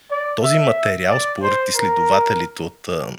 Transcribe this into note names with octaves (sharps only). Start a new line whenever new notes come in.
D5
E5
D5
C5
A#4